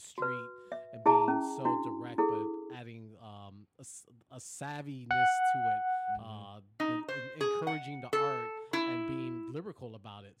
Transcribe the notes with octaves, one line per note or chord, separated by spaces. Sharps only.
F#4 B4
E5
E4 G#4 E5 A5 A#5
C#4
D4 E4 F#4
E4 G#4 A4
F#5
D#4
C5
G#4
F#5
A4
E4